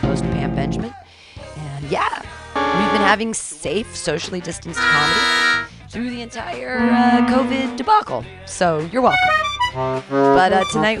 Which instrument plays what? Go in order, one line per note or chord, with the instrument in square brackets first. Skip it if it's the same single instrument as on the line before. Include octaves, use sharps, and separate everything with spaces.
[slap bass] A1 C3 F3
[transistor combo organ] C#4 D4 G#4 A4
[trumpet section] B3 E4 A#4
[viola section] A#3 B3
[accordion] F#5
D#5
D6
B5
C3
C#3
G#3
D6
D#3